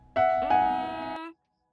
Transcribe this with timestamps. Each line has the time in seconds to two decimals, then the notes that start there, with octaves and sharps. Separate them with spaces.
0.16 E5 F#5
0.50 F#5 G#5